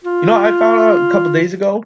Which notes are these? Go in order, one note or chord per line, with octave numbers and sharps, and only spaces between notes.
F4